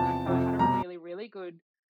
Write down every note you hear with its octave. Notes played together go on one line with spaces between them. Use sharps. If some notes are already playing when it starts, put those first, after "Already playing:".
Already playing: E2 C3 F3 A5
F2 C3 F3
B2 G3 A#5